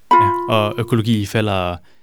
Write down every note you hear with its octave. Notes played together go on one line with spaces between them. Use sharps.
F4 B5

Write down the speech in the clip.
Ja, og økologi falder